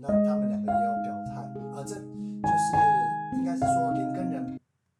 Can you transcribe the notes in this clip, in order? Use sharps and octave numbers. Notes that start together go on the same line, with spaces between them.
G#3 D#5
G#3
G#4 F5
D#4
C3
G#4
D#4
G#3
D#3 G#5
D#3 G#5
G#4
C4
C3 F5
D#4
C4